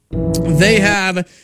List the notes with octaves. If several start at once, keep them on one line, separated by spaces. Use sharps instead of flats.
A#1 F#2 E3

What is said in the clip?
they have